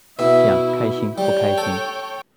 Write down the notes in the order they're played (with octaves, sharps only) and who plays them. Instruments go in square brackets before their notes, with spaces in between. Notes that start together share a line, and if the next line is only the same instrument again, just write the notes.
[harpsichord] B2 [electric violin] E4 [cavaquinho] E5
[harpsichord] G3 [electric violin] C#5 G5
[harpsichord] A4 [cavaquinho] A5